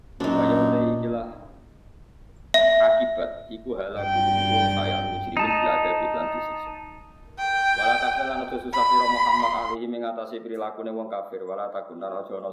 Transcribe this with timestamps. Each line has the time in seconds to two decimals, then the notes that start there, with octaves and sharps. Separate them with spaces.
0.20 F#2 A#2 D4 D#4
2.54 E5
3.97 G2 G5
5.37 D#4 A5
7.38 G5
8.73 B5
9.42 C6